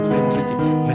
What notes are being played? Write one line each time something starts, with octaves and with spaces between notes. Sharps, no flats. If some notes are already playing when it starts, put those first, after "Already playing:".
Already playing: A2 D#3 G#3
B3
B3
D#3